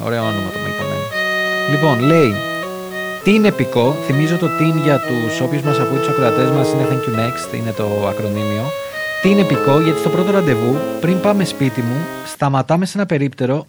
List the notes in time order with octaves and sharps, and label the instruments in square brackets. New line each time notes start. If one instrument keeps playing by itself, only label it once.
[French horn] E3 [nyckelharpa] D#5
[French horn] G#3 [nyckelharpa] D#5
[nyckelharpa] C#5
[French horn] F#3 [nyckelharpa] D#5
[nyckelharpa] E5
[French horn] E3 [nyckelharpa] D#5
[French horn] F#3 [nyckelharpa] C#5
[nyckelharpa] D#5
[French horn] C3 [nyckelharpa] A4
[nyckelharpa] C5
[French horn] E3 [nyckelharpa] C#5
[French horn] F#3 [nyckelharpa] D#5
[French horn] E3 [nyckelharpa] E5
[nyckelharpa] E5
[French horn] D#3 [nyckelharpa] D#5
[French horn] E3
[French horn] E3 [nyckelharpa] A4
[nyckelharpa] A4
[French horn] D#3
[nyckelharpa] G#4
A4
[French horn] E2 [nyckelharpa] E5
[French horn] F#2 [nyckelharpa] C#5
[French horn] F#2 [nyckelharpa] C5
[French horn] G#2
[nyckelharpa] C#5
C#5
D#5
[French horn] G#2 [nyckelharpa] C#5
[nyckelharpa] A4
[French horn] A2 [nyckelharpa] G#4
[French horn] A2
[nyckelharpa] C4
[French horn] G#2 [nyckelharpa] C4
[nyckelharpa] C#4
[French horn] A2 [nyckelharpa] D#4
[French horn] C3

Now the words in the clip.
Ωραίο όνομα το Μελπομένη. Λοιπόν, λέει. Τι είναι επικό, θυμίζω το TIN για τους όποιους μας ακούει, τους ακροατές μας είναι Thank you next, είναι το ακρονίμιο. Τι είναι επικό, γιατί στο πρώτο ραντεβού, πριν πάμε σπίτι μου, σταματάμε σε ένα περίπτερο,